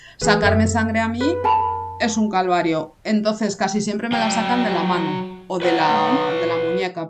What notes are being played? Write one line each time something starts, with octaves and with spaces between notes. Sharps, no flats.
E3 A3 G#4 B4
F#2 A4 E5
B4
A#4 A5 B5
F#3 G5
B4 C#5 F#5